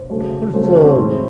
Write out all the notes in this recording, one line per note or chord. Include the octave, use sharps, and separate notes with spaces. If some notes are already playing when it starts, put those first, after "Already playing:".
Already playing: C5
C#3 F#3 A3
C#3 F#3 A3 C5
C#4
C#4
C4
A2 E3 G#3 C4